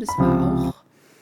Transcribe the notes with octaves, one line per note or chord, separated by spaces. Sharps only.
B5
C#2 C3 F3